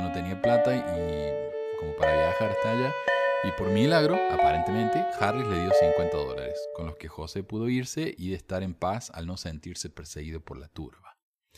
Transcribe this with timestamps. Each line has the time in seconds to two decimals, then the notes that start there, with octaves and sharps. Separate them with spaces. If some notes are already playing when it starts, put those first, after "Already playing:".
Already playing: C#4 F5
0.44 D4 D5
0.96 A4
1.50 A4
2.02 B4 C#5
2.56 B4
3.07 B4 C#5
3.61 A4
4.13 F#4 F#5
4.39 F5
4.66 F#4
5.18 G#4
5.71 A4 D5